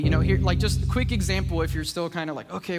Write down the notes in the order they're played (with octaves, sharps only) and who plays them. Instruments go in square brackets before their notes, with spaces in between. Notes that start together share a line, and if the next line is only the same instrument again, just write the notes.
[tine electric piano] B1 F2 C3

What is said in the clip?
You know, here, like just a quick example, if you're still kind of like, okay,